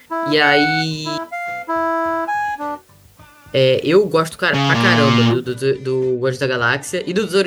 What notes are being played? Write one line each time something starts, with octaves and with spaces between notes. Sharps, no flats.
E4
F#5
E4
F5
E4
G#5
D4
C#3
A#2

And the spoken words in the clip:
E aí. É, eu gosto cara, pra caramba do, do, do Guardiões da Galáxia e do Doutor